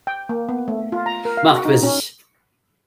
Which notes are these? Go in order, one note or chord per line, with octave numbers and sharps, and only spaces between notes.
G5
A#3
B3
A3
F4
A#5
A#4
F5
F#4
D#4
C#4